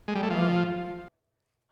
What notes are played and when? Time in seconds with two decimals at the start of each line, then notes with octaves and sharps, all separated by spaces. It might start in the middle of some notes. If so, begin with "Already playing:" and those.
0.08 G#3
0.15 G3
0.23 A3
0.30 F3